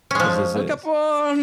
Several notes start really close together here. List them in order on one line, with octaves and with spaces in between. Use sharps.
C#4 G#3 F3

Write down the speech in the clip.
Entonces, ¡Al Capón!